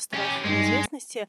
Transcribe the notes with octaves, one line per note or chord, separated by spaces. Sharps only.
C#4 G4
G2 G#3 D#4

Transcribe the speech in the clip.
страх неизвестности,